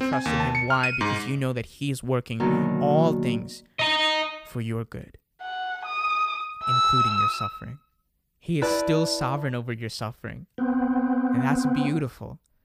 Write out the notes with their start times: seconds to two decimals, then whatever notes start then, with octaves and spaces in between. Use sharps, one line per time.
0.01 C4
0.13 G#5
0.25 D#2
0.40 A5
0.55 C#7
0.70 F6
0.83 D#7
1.01 G#2
2.40 B2 D3 D#3 F#3 A#3 B3
3.79 D#5 A#5
5.42 F#5
5.86 D#6
6.65 E6
8.62 E4 B4 D5 A5
10.58 B3 C4